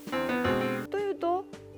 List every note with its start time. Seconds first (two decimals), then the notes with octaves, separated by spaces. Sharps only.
0.12 E2 C4
0.29 B3
0.44 B2 G#3 C4
0.61 C4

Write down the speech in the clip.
というと、